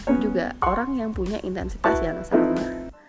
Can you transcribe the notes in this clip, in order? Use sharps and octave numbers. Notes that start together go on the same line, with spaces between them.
B3 C#4 C#5
F#5 C6 C#6
E4 F#4 B4 A5 C#6
F3 C4 D#4 E4 A4 B4